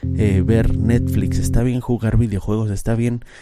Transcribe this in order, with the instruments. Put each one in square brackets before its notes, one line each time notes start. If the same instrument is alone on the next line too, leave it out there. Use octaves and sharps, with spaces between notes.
[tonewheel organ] F2 C3